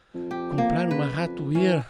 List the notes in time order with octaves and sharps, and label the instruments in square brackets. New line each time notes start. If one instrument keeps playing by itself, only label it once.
[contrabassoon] F2
[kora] G4
A#3
[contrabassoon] C#3 [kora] B4
[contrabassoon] F2
[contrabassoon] E3 [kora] C#4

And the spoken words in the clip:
Compraram uma ratoeira.